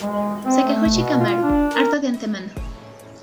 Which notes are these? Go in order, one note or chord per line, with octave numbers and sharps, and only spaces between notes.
G#3
C4
A3
B2
F4
D4
A#4